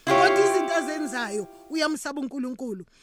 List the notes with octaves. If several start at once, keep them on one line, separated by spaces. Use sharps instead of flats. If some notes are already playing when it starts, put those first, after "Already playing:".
E4 F4 G4 C#5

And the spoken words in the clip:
kodwa izinto azenzayo uyamsaba uNkulunkulu.